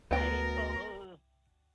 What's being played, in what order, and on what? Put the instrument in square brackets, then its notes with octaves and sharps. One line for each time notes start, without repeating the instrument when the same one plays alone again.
[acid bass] D2 [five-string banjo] B3 G5 [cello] A#4